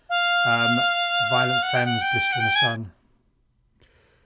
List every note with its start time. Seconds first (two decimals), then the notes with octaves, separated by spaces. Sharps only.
0.10 F5
1.63 F#5
1.75 G5
1.86 F#5
2.01 G5
2.33 F#5
2.40 G5
2.55 G#5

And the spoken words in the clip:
you. Um, Violent Femmes, Blister in the Sun.